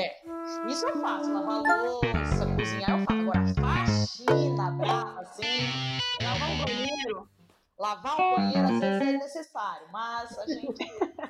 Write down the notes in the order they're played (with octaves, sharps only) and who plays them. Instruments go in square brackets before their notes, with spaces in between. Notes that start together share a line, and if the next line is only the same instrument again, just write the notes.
[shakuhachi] E4
[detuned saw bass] D4
[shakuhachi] F4 [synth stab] F5 A5
[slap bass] A#2
D2
F#1
A2
G3
A3
F#2
C#2
A#2
G#2
[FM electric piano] C#3 F4 B5 [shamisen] A4 B4 D#5
[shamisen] A3 G5
[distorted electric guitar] D4
C3
B4
A#2
D#2
G#3
G#5
[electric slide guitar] F#4
G2
F#2
A#2
G3
C#4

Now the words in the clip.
É. Isso eu faço, lavar louça, cozinhar eu faço. Agora, faxina brava, assim, é Lavar um, banheiro? Lavar um banheiro às vezes é necessário, mas a gente,